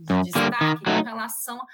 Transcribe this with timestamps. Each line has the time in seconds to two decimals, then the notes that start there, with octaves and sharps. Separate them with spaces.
0.10 F#2
0.35 D3 G3 A#3
0.61 D#3
0.87 F#3 A3 D#4